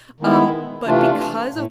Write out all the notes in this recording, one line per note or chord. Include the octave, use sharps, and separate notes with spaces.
D#3 G#3 B3 E4
C3 E3 A3 D4 F4
A2